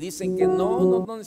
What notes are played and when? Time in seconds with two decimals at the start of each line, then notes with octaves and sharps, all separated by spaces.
0.22 F#3
0.41 F#4
0.59 F#4
0.78 F#3